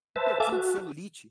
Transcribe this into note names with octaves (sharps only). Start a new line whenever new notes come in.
B4 C5 E5 A5
A4 E5 F5 G#5 A5 D6
F#4